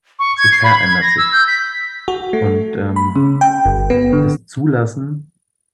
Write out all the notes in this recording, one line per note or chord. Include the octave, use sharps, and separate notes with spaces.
C#6
G#6
C7
B5
G#6
A#6
E6
G6
B6
F#4
A3
B5
C#3
G5
G1
B3
D3